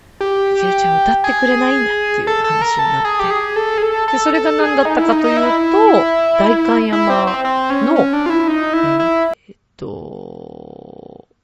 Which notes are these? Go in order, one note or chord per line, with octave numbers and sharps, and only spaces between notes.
G4
G#4
A4
A4
A#4
A4
G#4
G4
G#4
A4
G#4
A4
A4
A4
G#4
D#4
E4
D#4
D#4
E4
E4
C4
C4
C4
C#4
C#4
D4
F4
E4
D#4
E4
E4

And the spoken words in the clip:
ミケルちゃん歌ってくれない？なんていう話になって、で、それが何だったかというと、大観山の、えー、っと、